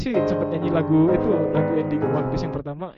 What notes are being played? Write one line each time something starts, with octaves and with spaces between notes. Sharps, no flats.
G2 D3 G#3 C5 D#5
G2 D3 G#3
G#2 D#3 B3 C5 D#5
B4 D5
G#2 D#3 B3 B4 D5
C2 B2 G3 C4 G#4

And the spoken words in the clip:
sih sempet nyanyi lagu itu lagu ending One Piece yang pertama